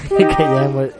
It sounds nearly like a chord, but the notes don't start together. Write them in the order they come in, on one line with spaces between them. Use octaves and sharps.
G4 D#5 D#4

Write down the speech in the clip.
que ya hemos,